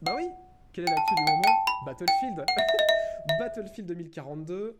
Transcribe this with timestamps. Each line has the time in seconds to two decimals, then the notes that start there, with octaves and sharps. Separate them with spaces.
0.07 F#5
0.87 G5
0.97 A5
1.08 A5
1.17 F#5
1.27 G5
1.44 G5
1.47 A5
1.67 B5
2.08 G5
2.48 F#5
2.59 E5
2.69 E5
2.79 D#5
2.89 E5
3.29 E5